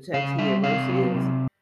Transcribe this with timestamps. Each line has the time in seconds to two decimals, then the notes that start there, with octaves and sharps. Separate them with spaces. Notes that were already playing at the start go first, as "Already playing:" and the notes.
0.14 C#3 F5
0.39 G3 E5
0.64 C3 F5
0.89 F#3
1.14 C3